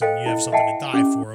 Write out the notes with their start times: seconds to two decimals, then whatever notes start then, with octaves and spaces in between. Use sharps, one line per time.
0.02 A4 C5 D#5 F5 G5
0.26 E4 D#5
0.52 D#5 E5 F#5 G5 A5
0.94 C#4 G4 D6